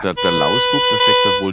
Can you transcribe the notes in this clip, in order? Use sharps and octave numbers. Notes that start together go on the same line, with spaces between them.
B4
B4